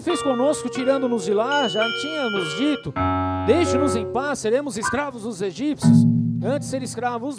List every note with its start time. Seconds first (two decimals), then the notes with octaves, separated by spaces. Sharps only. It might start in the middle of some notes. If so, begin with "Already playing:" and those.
0.10 A#4 D6
0.75 F#4 A#4
1.52 F#7
1.81 F6 D7
2.36 G4 A#4 C#5
2.96 F#2
3.64 F#4 C#5
4.83 B5 C6 D6 F#6 G6
5.82 A#2 D#3 E3 F#3 A#3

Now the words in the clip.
fez conosco tirando-nos de lá? Já tínhamos dito: deixe-nos em paz, seremos escravos dos egípcios. Antes ser escravos